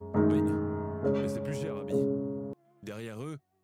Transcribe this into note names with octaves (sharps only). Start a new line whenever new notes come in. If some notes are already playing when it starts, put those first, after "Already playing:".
Already playing: F#2 G#3
F#2 D#3 G#3 D#4
C#3 G#3 C#4
C#3 G#3 C#4